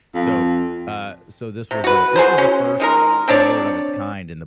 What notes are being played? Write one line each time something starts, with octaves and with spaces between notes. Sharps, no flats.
F2
C3
F#4 B4
F#4 G#4 A#4 C5
C#4
D#3 G#3 A#4
C4 D4 C#5 D5